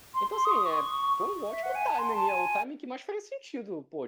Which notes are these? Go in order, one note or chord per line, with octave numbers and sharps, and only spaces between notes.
C6
C6
D#6
C#6
D#6
C#6
C#6
E5
F#5
G#5
A5
C6
A5
G#5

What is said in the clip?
Então, assim, é, foi um ótimo timing, é o timing que mais faz sentido, pô,